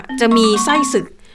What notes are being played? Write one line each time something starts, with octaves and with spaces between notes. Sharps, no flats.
C4
G3 C#6
D6
A#3 C#6
C6
C4 C#6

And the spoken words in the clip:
จะมีไส้ศึก